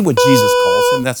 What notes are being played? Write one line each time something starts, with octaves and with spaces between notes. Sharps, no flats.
B4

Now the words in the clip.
what Jesus calls him? That's